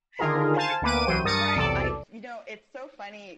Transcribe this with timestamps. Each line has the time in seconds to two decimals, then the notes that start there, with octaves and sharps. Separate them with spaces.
0.19 D3 D#3 D#4 F4 G#4 A#4
0.56 C5 F5 G#5 A5
0.82 D2 A#3 B3 B4 D6 D#7
1.06 C2 E3 F#3 C5 G5 D#7
1.24 G2 A#4 D#6 A6 C#7
1.56 B1 E2 C3 A4 D5